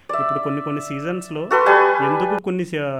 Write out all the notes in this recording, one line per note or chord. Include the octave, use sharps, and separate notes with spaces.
D5 E5
F#4 A4 B4 C6
G3 B4 G#5 A5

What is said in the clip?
ఇప్పుడు కొన్ని కొన్ని సీజన్స్లో ఎందుకు కొన్ని